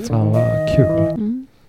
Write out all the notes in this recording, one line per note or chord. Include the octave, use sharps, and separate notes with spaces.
D3
D#3
E3 D#5
D#3
E3
E3